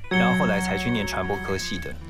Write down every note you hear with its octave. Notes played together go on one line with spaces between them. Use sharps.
F#3 G#6 C#7 G7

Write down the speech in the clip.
然后后来才去念传播科系的。